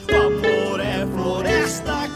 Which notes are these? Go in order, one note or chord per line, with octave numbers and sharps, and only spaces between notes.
C#4 G#4
A3 A4
C2
F#3
E4 A4